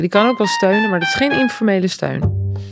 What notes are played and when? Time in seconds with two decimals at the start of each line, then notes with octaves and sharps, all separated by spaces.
0.15 C6
0.44 A#5
0.73 A5
1.01 G5
1.30 G#5